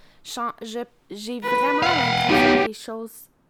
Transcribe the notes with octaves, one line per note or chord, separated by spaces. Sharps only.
B4
F5 F#5
B3 D#4 G4